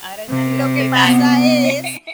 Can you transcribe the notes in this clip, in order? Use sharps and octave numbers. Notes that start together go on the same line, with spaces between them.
C3
B3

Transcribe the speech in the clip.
Ahora en realidad Lo que detalle. pasa es